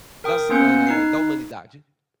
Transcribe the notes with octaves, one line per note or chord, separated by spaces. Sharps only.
A#4 G5 D#6
A#3 B3 C#4 B4 G6 C#7
D#4 B4 C7